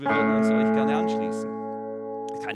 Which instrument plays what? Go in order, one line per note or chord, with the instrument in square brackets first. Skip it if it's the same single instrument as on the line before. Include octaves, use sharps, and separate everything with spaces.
[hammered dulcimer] A2 C#4